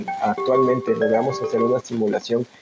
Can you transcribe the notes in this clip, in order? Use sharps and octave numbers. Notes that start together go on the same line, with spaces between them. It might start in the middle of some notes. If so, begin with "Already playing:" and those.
G5
F#5
G4
G4
G4
A#4
D5
G5
G4
A4
G4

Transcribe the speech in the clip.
actualmente logramos hacer una simulación